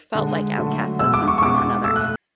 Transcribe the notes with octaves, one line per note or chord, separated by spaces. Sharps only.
D3 G#3
D3 F#3 A3
B2 G#3 E6
D6
C#6
C#6
B2 G#3 D6
B2 A3 E6
F#6